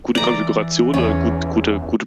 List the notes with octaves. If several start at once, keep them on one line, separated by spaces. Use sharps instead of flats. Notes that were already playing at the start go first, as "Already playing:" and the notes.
E3 D5 A#5
E2 C#4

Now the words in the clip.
gute Konfiguration oder gut, gute, gute